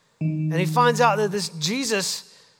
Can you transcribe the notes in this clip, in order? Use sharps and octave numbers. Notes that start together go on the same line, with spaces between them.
D#3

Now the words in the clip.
and he finds out that this Jesus